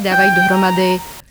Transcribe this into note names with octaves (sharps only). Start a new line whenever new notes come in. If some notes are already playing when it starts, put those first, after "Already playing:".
G5
A#5